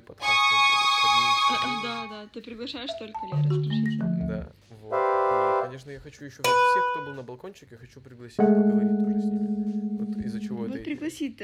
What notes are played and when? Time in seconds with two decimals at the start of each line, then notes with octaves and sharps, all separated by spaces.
0.22 G#5 C#6 D#6
2.89 E5
3.15 A5
3.32 D3
3.50 F#4
3.70 A3
3.86 A#6
4.01 F3
4.21 D2
4.92 G4 B4 C5 D5 E5 F5
6.44 B4
8.39 G#3 A3 F#5